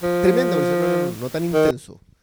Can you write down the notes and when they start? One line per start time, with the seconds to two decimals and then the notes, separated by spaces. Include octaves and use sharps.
0.03 F3
1.54 D#3